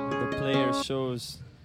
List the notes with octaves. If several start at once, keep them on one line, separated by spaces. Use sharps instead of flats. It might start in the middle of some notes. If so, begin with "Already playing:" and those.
Already playing: G#3 C#4
G#4
D#5
C#4